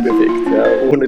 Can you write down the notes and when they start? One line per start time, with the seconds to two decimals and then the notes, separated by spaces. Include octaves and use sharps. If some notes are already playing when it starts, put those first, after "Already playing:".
Already playing: A#3
0.10 E4
0.29 F4
0.46 C#4
0.65 C5